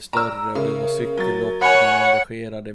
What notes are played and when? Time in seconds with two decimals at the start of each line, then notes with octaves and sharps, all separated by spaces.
0.13 D5 A#5 E6
0.55 C#3 A#4 E5
1.17 F#3 A6
1.61 C#5 F#5 G#5 B5